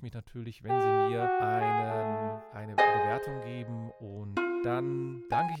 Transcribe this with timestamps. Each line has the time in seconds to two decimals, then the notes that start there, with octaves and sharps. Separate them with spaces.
0.70 G4
1.20 F#4
1.61 G#4
1.90 A3
2.78 G#4 C5 D#5 G#5
4.37 F4
5.32 G#5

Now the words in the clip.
mich natürlich, wenn Sie mir einen, eine Bewertung geben und dann danke ich